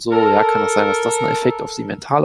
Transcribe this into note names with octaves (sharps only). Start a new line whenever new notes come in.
A4 A#4